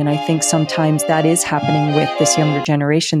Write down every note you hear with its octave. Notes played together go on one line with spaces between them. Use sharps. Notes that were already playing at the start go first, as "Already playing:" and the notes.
Already playing: D4 F4 G#4
F5 G#5
D5 F5
D4 G4 C5 D#5
D5 F5
F5 G#5
C4 F4 G#4 D#5 G5
D5 F5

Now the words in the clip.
And I think sometimes that is happening with this younger generation.